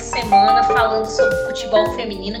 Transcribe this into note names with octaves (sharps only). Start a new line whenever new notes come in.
A#5
G5
D#6
A4
C5
F4